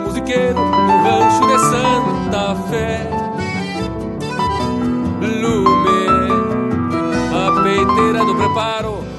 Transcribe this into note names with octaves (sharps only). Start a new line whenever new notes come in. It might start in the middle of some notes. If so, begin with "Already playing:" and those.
Already playing: E4
C4
F#3
D4 B5
G3 B5
A5
A2
G5
E4 A5
A3 C6
E6
D3 D6
C4 B5
F#3
G2
F#3
D3
G2
A3 A5
D3
F#2
E4
A3
D3
F#3 B5
B2
E2
F#1
B2
E2
D4 C6
A3 D6
B2 E6
A3 D6
B2
E2
E4
B3
E3
D6
G3 E6
B2 D6
C6
E2 D6
A3 C6
D3 B5